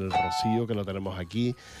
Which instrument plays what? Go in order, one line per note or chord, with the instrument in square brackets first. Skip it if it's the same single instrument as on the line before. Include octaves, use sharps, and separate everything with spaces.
[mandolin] F#5 G5 A5 E6